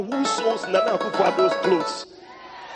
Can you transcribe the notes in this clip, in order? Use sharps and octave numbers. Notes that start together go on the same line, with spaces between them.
F#3 C#4 A4
A4
B4
C#5
F#5
E5
C#5
C#5
F#3 A3 C#4 A4
B4
E5
C#5
B4
A4